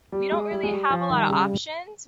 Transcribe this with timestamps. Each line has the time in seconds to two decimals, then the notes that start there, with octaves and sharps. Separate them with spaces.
0.12 G3
0.32 G#3
0.51 G3
0.63 G#3
0.71 G3
0.90 F3
1.10 D#3 G3
1.30 C#3